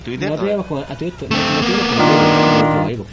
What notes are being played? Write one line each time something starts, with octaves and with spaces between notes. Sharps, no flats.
A3 C4
A#3 B3
D#3 D4 F4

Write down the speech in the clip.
Twitter. No tenemos, a esto, no, no tenemos comentarios, ¿verdad? De último iVoox.